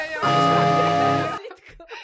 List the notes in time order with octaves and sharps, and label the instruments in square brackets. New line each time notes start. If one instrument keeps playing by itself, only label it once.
[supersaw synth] G#2 C#3 E3 [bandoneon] G#4 D5 [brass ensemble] F5 [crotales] D#6